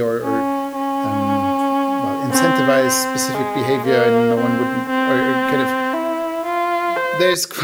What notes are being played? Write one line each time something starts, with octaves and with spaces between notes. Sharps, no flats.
C#4
C#4
C4
C4
G#3
A#3
C4
C4
E4
F4
C5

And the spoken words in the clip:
or, or um, well incentivize specific behavior, and no one wouldn't or, or, kind of. There's